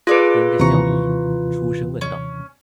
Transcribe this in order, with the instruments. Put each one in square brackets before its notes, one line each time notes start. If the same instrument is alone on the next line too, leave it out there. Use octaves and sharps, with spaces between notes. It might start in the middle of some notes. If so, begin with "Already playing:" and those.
[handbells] F4 B4 [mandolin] G#4 A4 D5
[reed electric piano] D#2 C3 E3 [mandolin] A#5 C#6
[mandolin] C#4